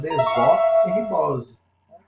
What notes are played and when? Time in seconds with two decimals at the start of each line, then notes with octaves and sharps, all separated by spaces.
0.10 A#5
0.18 E5
0.26 C#6
0.34 F5
0.42 E5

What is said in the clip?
desoxirribose.